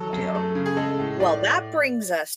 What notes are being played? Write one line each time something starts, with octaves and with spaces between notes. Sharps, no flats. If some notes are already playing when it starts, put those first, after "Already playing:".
Already playing: F#3 A4
F#2
A3
C#3
G#4
G#3 A4
A2
A2 D5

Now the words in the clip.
to do. Well, that brings us